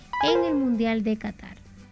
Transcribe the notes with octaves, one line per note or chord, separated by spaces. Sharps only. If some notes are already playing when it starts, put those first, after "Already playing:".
B5
G#5
A#4
C5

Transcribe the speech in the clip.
en el Mundial de Qatar.